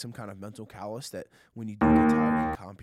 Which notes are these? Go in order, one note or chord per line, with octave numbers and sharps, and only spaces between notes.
D#2